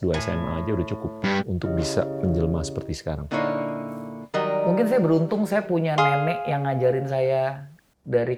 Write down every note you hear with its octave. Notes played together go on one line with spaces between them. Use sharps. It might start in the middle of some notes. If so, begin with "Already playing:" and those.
A2 G#5
G2 G3
C#3 E4 G4 D#5
A#2 D3 A#3 D#4 E4 C#5
D#3 F#3 G3 A#4 D#5
G#4 F5 C6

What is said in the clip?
2 SMA aja udah cukup untuk bisa menjelma seperti sekarang? Mungkin saya beruntung saya punya nenek yang ngajarin saya dari